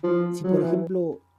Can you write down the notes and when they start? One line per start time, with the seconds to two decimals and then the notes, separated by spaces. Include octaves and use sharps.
0.03 F3
0.44 F#3
0.53 F3
0.62 E3